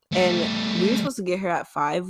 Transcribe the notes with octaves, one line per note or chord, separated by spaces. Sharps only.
G3 A3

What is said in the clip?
And we were supposed to get her at five.